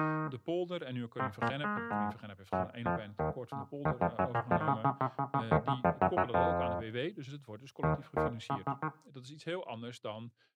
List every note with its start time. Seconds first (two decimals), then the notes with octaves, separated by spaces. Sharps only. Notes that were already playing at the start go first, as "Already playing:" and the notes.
Already playing: D#3 D#4
1.20 C3 C4
1.42 A#2 A#3
1.64 G#3
1.77 A#3
1.91 G#2 G#3
2.53 F#2 F#3
2.86 F2 F3
3.19 D#2 D#3
3.52 C#3
3.85 D#2 D#3
4.01 F2 F3
4.19 F#2 F#3
4.35 A#2 A#3
4.51 F2 F3
4.61 D#3
4.68 C#3
4.85 C#3
5.01 C3
5.19 C#3
5.34 C#3
5.51 D#2 D#3
5.68 C#3
5.85 F2 F3
6.02 F#2 F#3
6.17 F#2 F#3
6.34 F2 F3
7.83 D#2 D#3
8.17 D#2 D#3
8.50 C#3
8.67 C#3
8.82 D#3